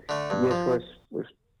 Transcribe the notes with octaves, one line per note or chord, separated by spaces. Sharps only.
D3 A3
G2
F3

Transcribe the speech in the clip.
y eso es pues